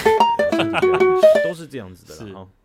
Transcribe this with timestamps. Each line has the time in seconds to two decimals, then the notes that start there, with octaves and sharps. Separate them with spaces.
0.05 A4
0.20 A#5
0.39 D5
0.52 E4
0.82 F#4
1.00 F#4
1.23 D#5
1.35 D5